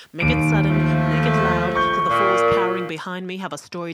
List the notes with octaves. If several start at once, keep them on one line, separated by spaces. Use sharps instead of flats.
D#2 D7
F3 A3
C#6 G6
A#2